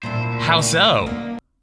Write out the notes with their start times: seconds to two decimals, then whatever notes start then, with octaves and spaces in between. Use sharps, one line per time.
0.03 A#2 D4 E4 C5
0.32 D2
1.06 A#3 D4 D#4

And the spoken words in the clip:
How so?